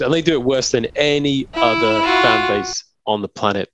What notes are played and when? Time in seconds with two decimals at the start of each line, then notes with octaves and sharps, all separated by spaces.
1.54 E4
2.03 F4 F#4